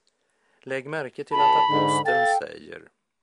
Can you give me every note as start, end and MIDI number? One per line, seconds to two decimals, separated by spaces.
1.32 1.61 37
1.32 1.61 81
1.32 2.02 83
1.70 1.99 44
1.70 1.99 50
2.06 2.38 69
2.06 2.38 77
2.06 2.38 79
2.06 2.31 93